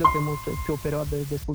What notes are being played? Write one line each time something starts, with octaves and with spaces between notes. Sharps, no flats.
C6